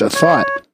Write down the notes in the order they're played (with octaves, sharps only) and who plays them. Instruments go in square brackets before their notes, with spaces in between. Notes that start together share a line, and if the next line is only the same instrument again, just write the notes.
[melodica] C#5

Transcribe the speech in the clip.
a thought?